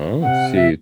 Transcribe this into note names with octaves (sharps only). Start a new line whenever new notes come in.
C3 F#5
E5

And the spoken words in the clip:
Hein. C'est